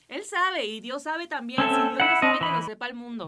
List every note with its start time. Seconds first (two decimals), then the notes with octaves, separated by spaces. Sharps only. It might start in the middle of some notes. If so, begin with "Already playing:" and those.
1.58 C4 C#4 A4 E5
2.00 E4 F#5
2.22 C4 D#5
2.41 E3 B5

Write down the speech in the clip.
Él sabe y Dios sabe también. Si Dios lo sabe, que lo sepa el mundo.